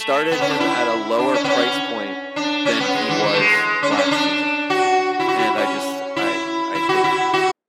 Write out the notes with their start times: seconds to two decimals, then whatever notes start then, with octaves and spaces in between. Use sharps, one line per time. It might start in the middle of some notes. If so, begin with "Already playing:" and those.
Already playing: A3
0.31 B3
0.41 C#4
0.50 D4
0.60 E4
1.19 D4
1.34 C#4
1.44 B3
1.49 C#4
2.36 D4
2.65 C#4
2.80 B3
2.95 G#3
3.09 E3
3.23 E3
3.33 A3
3.39 G#3
3.83 C#4
3.90 D4
3.97 C#4
4.11 D4
4.70 F#4
5.20 E4
5.28 F#4
5.39 E4
5.58 C#4
6.16 E4
6.75 E4
6.89 F#4
7.04 E4
7.33 F#4